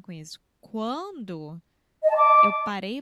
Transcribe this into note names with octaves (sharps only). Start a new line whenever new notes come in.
D#5
A5
D6